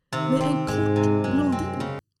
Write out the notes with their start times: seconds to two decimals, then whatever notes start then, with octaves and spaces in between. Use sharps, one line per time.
0.13 C3 D#3
0.41 C4
0.68 G#2 G#3
0.96 C3
1.24 F#2 G#3
1.52 C4
1.80 C#3